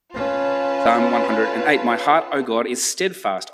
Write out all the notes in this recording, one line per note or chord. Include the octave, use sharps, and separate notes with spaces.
C#4 F4 B4 A5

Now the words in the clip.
Psalm 108 My heart, O God, is steadfast.